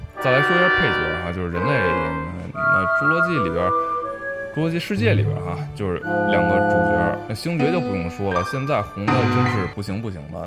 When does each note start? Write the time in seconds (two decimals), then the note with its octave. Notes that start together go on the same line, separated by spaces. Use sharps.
0.18 D#4 F#4 G4 A#4 B4 D5
1.54 A#3 C#4 B4 C5
2.55 E5 C#6 D#6 F6
3.34 E4 B4 D6
4.03 C#5
4.97 G#2
5.25 D3
6.03 G#2 F3 F#6
7.59 B3
8.31 D6 G6
9.07 D2 G#2 B2 D#6 D7
9.46 C6 B6